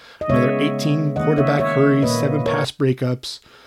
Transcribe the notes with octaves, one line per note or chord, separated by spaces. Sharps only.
D#5
C#3 G#3 B3 C#5 E5
D#3 A#3 D#5 F#5
C#5 E5
C#5 E5
A#2 A#3 B4 D#5
A#4 C#5